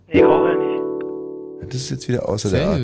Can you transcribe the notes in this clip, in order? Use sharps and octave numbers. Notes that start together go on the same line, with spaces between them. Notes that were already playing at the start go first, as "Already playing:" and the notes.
D4 E4 F#4 A4 B4